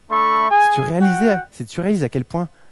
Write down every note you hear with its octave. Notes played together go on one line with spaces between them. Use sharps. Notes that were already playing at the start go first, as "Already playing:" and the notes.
A3 D4 A4 E5 B5 C#6
G#4 G#5
F#4 F#5 G5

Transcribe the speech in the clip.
Si tu, réalisais, si tu réalises à quel point